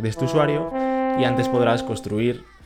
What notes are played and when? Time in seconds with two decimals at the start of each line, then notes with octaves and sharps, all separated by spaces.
0.16 E3
0.71 C4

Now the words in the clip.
de este usuario y antes podrás construir